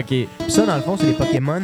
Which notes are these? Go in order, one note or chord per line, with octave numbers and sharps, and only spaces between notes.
E4
D#4
E4
D#4
E4